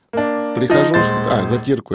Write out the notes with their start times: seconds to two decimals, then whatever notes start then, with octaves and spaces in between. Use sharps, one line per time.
0.13 A#3 D4
0.70 F3 D#4
0.94 D#1 G#3 C5 A6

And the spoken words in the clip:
Прихожу, что-то... А, затирку